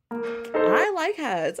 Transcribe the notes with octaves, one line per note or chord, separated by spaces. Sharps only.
A#3
D#4 A4 C5